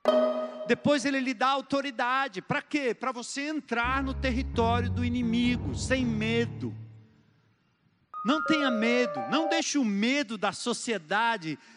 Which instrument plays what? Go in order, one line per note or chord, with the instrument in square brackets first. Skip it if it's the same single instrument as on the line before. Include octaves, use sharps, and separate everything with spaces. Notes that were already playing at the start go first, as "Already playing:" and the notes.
[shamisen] B3 D#5
[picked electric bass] C#2 C4 C#4
D1 F#2 F#3
F3
F#1 C#2 G#2 A3
A2 D3
[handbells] D#6
F6
C#5
D#5
D5
D5
G5
D#5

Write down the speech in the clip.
Depois ele lhe dá autoridade. Para quê? Para você entrar no território do inimigo, sem medo não tenha medo, não deixe o medo da sociedade